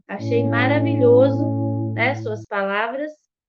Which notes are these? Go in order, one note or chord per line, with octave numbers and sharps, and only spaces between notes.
A2 C#4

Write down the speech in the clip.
Achei maravilhoso, né, suas palavras.